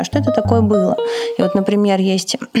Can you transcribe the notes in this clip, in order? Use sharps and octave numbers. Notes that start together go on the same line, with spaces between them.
G#2
D#5
G2
D#5
A#4
D5